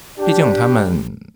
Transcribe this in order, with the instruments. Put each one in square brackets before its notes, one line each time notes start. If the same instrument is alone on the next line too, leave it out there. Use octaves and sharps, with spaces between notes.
[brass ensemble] D4 G4